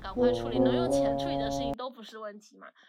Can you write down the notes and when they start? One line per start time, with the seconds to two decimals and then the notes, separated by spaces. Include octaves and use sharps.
0.16 A#2 B3
0.53 B2 C4
0.89 C#3 C#4